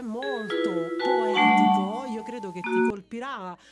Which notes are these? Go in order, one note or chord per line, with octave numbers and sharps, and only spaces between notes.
G#4
E4 F4 B4
F#4 B4 G#5 A5
G3 A3 D4 F#5 A5 C#6
A5
A#3 F#4